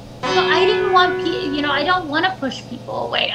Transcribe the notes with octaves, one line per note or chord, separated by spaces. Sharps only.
F#3 B3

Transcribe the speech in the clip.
So I didn't want pe- you know, I don't want to push people away.